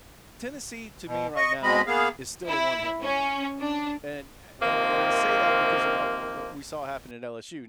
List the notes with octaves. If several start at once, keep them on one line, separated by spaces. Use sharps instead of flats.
B2
D#5 C#6
B2 G#3 C4 D#5 B5
A#3 B3 G#4 F5
E4
C#4
D4
C3 D#3 F3 A#3